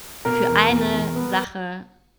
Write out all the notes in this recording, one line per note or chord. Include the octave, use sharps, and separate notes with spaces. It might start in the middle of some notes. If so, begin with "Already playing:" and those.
B2 A#4
E2
E2
E2
B3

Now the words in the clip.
für eine Sache